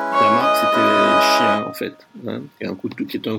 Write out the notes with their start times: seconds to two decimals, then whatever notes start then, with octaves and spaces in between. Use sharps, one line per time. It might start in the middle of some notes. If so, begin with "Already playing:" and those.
Already playing: G#3 C#4 E4 B4
0.14 C#5
0.43 D#5
0.71 G#3 C#4 E4 B4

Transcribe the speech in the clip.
la marque c'était les chiens en fait, hein, qui, est un couteau, qui est un